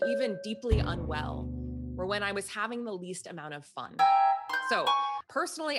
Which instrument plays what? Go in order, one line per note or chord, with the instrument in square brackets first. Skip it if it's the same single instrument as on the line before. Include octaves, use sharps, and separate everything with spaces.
[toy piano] C#5
[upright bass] D2 B2
[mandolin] E5 G5 G#5 A#5
C6 G6
G#5 C#6